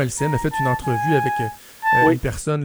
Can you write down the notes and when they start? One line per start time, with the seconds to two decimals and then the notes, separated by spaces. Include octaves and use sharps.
0.19 A#5
0.53 A5
0.84 G#5
1.84 A5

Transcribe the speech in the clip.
LCN, a fait une entrevue avec euh, une personne